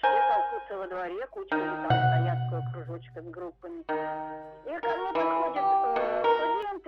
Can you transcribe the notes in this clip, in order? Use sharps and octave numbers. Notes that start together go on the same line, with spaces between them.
A#4 C5 G#5
D#3
B2 F#5
D#3
A#4
E3
G4
B2
A#4